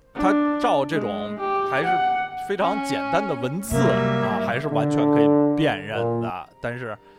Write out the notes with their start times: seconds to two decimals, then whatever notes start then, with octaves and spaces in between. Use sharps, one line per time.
0.15 D4
0.92 G#3
1.40 G4
1.84 F#5
2.61 C#4
3.71 C3 F#3 G3 A#3 E5
4.70 D3
5.93 A#2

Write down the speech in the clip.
他照这种还是非常简单的文字啊，嗯还是完全可以辨认的，但是。